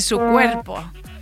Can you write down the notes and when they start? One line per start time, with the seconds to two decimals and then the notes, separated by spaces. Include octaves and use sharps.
0.15 A#3